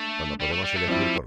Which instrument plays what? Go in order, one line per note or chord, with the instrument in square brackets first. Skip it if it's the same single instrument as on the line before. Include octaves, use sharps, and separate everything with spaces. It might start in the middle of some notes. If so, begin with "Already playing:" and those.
Already playing: [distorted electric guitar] A3 [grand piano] D4
[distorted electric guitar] G3
A3
G3
A3
[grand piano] F3 C4 E4 [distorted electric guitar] G3